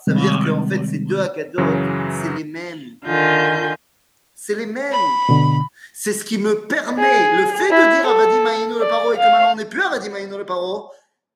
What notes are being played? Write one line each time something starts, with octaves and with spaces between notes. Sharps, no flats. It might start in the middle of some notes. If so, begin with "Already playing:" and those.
C3 D#3 G3 G#3 C4
F#2 C#3 E3 F#3
D3 D#3 F4 G#5 G6
B5
B2 D3
G#4
E4
A4
D5
F5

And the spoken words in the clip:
Ça veut dire qu'en fait ces deux agadotes, c'est les mêmes. C'est les mêmes. C'est ce qui me permet, le fait de dire Avadim Aïnou le paro et que maintenant on n'est plus Avadim Aïnou le paro,